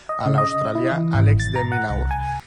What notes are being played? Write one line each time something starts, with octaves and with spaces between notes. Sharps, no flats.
D#5
C#3
D#5
E4
E3
G#1
A6
A#5
F#5
C2
G#5